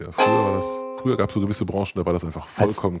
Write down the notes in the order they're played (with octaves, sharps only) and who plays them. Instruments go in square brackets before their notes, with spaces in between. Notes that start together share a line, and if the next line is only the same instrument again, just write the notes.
[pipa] C4 G#4 A5